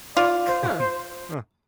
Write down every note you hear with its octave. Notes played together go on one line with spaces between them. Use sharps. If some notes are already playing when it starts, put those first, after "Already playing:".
F4 D5
C5
C5